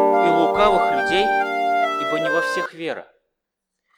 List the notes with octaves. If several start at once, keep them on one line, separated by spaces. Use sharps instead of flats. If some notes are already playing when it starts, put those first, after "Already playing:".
Already playing: G3 A#3 D4
F5
F5
G5
F5
E5
C5